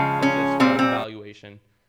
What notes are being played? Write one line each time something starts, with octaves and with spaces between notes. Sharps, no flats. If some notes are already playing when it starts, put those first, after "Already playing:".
Already playing: C#3 F3 G#3
C#4
A#2 G3 C4
C4